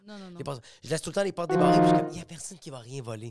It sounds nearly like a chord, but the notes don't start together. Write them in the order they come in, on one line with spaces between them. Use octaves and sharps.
F#4 F3 D#4 F4 D#3